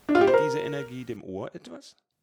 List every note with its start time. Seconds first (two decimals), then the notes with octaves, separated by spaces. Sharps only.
0.09 D4
0.15 F4
0.21 G4
0.27 C5
0.34 A#4